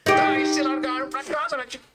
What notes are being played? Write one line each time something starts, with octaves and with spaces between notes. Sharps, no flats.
D#4 G4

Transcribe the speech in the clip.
Tá, aí se largaram pra casa, né, tchê?